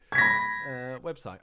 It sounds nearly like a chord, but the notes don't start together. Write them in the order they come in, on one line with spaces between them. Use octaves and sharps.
G#6 B6 A#6 B5